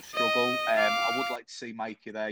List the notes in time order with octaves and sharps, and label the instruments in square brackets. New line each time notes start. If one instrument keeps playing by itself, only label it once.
[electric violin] D#5
F5 D6